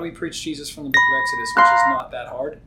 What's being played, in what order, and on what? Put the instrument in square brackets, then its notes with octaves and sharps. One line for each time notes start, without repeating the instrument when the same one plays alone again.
[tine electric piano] B5 A#6
[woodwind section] F5 A#5 [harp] C6 F#6